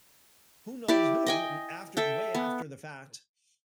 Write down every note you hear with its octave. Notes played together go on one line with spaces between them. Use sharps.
E4 G4 D5
D#5 G5 G#5
A4 E5 G5
B3